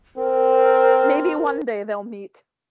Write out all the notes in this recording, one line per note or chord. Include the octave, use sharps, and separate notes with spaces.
C4 A#4